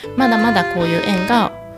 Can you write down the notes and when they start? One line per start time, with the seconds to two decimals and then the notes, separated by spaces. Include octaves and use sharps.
0.19 F4
0.78 D#4